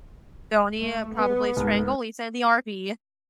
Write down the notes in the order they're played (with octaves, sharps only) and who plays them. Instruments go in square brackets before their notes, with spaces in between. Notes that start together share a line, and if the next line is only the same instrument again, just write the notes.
[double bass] A3
B3
[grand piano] C2 G#2